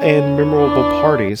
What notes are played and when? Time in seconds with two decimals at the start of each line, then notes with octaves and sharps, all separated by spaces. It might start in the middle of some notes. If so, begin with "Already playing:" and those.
Already playing: C#4
0.24 E2 E3
0.55 D4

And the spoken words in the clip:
and memorable parties